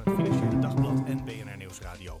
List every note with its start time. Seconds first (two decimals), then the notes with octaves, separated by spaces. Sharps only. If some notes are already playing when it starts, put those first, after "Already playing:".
0.07 G3
0.19 E3
0.31 C3
0.42 A#2
0.54 C3
0.77 C#3
0.89 C3